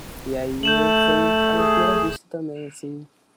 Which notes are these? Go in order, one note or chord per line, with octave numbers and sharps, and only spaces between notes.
A3 G6 E7 F#7
G#4